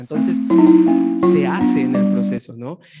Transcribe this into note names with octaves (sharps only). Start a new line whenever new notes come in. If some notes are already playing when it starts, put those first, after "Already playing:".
A3 C4
F#3 E4
D#4
E4
A#3 C#4
F#3 F4
B3 D4
G3